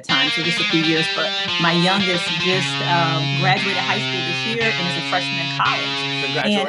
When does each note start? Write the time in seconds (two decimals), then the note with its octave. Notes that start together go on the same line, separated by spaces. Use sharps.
0.10 C4
0.27 A#3
0.44 A#3
0.58 G#3
0.70 G3
0.83 G3
0.96 G3
1.48 F3
2.00 A#3
2.14 G3
2.26 F3
2.40 F3
2.53 C#3
3.57 C3
4.61 C#3
5.66 C#3